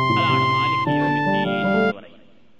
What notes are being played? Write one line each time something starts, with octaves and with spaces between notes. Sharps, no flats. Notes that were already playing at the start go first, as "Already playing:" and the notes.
Already playing: C3 C6
A2
C3
D3 A5
D3
G3
G3 F5
G3
A3